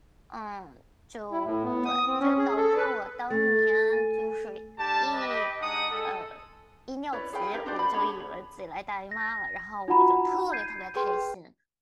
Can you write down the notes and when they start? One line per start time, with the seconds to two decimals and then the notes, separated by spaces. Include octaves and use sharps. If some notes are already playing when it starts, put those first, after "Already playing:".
1.31 E4
1.44 A2
1.64 B3
1.85 D#6
2.07 C4
2.20 C#4
2.38 G#4
2.57 A4
2.77 B4
3.30 A3 A6
3.92 G#5
4.78 G3 D4 G4 A5
5.14 G4 B4 D#5
5.62 G#3 D4 D#4 F#5 D#6
5.91 G#3 A4
7.12 E4 B4 C#5 D5
7.33 G#4 F5 G5 B5
7.53 D#4 G4 A#4 B4
7.66 D4 F#4 C5 D5
7.79 B5
7.94 D4 G#4 C#5 B5
9.11 A#6
9.88 D#4 F4 F#4 F#5 A#5 B5
10.52 G6 G#6 C7 D#7
10.96 G#4 B4 G5 C6